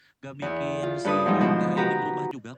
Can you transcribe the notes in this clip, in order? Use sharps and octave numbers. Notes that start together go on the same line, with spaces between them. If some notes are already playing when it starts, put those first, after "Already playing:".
E2 E4
F4
G2 D4 A4 B4 D#6
G#2 E3 F3 G3 D#4
B2 F3
F#4 G4 B4 A#5